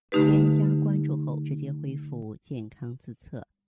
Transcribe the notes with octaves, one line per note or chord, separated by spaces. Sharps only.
D3 A3 D#4 G4 B4